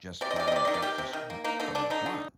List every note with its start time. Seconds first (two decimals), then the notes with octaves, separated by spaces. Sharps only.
0.21 C3 D5
0.31 D#5
0.36 C3 D5
0.48 D#5
0.52 C3 D5
0.65 D#3 D#5
0.74 D5
0.82 D#3 G4
0.98 C3
1.13 D#3
1.30 A#3
1.44 A#3 D#4
1.60 D3 D#4
1.75 D3 D4
1.90 D3 D#4
2.06 D3